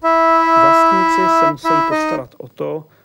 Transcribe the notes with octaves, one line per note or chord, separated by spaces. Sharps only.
E4 E5
E4 E5
D#4 D#5